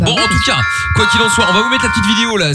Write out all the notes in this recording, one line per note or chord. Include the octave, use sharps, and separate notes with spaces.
C#6 E6 G#6 C7 D#7
F6 A6 D7
A#5 D6 F6
C6 F6 A#6 D#7
F#6 A6 D7 G7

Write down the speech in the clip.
Bah bon, oui, en tout cas, quoi qu'il en soit, on va vous mettre la petite vidéo là.